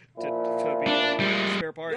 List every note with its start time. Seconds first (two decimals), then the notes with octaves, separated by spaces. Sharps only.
0.17 A#2 F3 E4
0.87 D4
1.20 G3 G#3